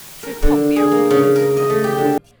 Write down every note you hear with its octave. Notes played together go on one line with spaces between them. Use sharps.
A#4
D3
G#4
A#3
C#3
A#4
D#5
A3
G4
D3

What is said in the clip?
去碰别人或者问其他人这个问题。